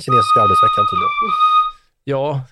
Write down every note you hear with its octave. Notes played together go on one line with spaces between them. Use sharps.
D#6
D#6
D6
D#6